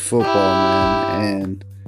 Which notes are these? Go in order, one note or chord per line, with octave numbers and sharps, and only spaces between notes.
E4 G4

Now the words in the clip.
football, man, and